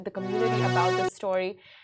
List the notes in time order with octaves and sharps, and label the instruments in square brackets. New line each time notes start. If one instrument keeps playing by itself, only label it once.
[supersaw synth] B2 F#4